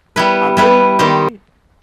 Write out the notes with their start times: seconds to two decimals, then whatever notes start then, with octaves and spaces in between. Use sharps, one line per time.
0.16 G3 B3 E4 B4
0.57 G3 B3 E4 B4
0.99 D#3 G3 D#4 G4 C5